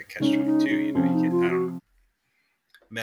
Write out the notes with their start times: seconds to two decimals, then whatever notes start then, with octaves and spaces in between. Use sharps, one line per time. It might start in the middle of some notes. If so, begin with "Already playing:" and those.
0.20 C#3 G#3 C#4 D#4
0.45 D#4
0.69 D#4
0.94 C3 F3 C4 C#4
1.13 D#4
1.31 F4
1.50 F#4